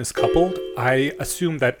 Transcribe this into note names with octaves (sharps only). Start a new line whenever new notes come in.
E4 F#4 A4 C5 G7